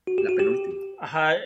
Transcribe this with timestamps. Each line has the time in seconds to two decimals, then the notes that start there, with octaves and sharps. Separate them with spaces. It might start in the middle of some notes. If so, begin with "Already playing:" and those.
0.07 F#4
0.18 G4
0.29 F#4
0.39 G4